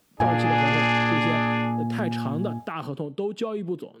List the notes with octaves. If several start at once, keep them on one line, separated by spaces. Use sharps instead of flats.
A#2 D4 G#4 G#5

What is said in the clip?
到期的合同，这些太长的大合同都交易不走。